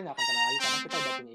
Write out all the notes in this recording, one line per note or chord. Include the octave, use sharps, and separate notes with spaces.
A#5
C4
C4